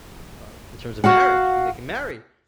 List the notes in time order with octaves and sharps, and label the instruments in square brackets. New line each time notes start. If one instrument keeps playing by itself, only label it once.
[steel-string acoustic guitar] F#4 F5 F#5